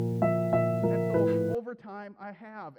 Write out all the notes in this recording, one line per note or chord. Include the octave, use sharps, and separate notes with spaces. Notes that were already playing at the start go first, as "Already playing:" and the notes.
Already playing: A#2 F3 A#3
F3 E5
A#2 E5
F3 A#4
A2 B4